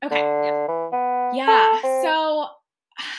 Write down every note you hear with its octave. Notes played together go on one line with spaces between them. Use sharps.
D3
E3
B3
A4
C4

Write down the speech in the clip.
Okay. Yeah. Yeah. So